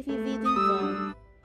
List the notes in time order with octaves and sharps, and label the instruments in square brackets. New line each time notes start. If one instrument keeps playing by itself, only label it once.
[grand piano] A3
A3
[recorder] D#6
[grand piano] G3 [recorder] E6
[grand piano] D4